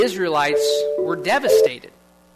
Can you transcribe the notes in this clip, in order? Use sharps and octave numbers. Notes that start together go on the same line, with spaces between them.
F#4
A4 D5
F#4
A4 C5 D#5